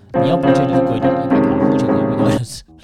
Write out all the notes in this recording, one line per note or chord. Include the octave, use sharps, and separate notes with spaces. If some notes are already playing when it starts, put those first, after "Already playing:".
C#3 F3 C4
C#3 F3 C4
C#3 F3 C4
C#3 F3 C4
F2 C3 D#3 G#3 C#4
F2 C3 D#3 G#3 C#4
F2 C3 D#3 G#3 C#4
C3 D#3 G#3 C#4